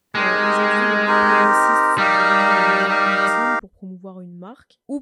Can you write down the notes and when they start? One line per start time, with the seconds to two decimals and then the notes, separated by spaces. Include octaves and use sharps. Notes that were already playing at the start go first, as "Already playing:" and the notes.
0.15 G#3 C4 D#4 G4 A#4
1.06 C4 D#4 G4 A#4
1.97 G3 D#4 G4 A#4 F5
2.89 D#4 G4 A#4 F5